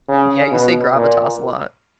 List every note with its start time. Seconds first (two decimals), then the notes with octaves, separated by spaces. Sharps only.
0.09 C#3
0.52 B2
0.95 A#2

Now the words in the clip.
Yeah, you say gravitas a lot.